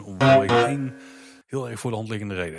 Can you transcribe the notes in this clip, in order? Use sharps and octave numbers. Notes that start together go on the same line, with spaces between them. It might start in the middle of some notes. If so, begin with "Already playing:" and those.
C3
A#2